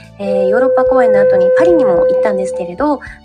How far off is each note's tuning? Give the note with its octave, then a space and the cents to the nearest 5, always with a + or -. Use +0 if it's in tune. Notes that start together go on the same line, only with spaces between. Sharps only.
C5 -40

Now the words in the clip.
えー、ヨーロッパ公演の後にパリにも行ったんですけれど、